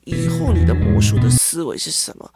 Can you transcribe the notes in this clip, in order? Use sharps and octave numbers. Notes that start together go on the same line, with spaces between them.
B2 E3
E2
E3
F#3
G#2 B2 G#3
B2 B3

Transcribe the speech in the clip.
以后你的魔术的思维是什么？